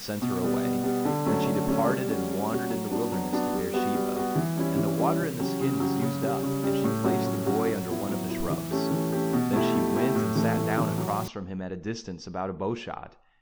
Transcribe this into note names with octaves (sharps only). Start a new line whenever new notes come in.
B2
G3 B3
B2
G3 B3
D3
F#3 A3 C#4
D3
F#3 A3 C#4
G3
C#4 F#4
G3
C#4 F#4
F#3
B3 D4 F#4
F#3
B3 D4 F#4
G3
B3 F#4
G3
B3 F#4
E3
G3 C#4 E4
E3
G3 C#4 E4
C#3
F#3 C#4 G4
C#3
F#3 C#4 G4
C#3
G3 C#4 G4
C#3
G3 C#4 G4
A2
F#3 C#4 F#4
A2
F#3 C#4 F#4
F#3
B3 E4
F#3
B3 E4
E3
A3 C#4 G4
E3
A3 C#4 G4
B2
A3 E4 G4
B2
A3 E4 G4
A2
E3 A3
A2
E3 A3
F#3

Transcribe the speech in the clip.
sent her away. Then she departed and wandered in the wilderness to Beersheba. And the water in the skin was used up, and she placed the boy under one of the shrubs. Then she went and sat down across from him at a distance about a bowshot.